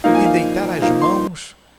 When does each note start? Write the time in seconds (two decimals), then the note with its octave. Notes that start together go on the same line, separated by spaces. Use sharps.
0.04 F3 A#3 D#4 F5
0.15 G#5
0.26 F5
0.82 F3 A#3 D#4 F5
1.02 C6